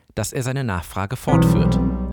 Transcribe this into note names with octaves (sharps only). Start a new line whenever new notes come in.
B1 E3 G3 C4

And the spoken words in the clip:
dass er seine Nachfrage fortführt.